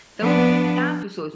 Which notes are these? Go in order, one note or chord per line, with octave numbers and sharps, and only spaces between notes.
F3 B3 D4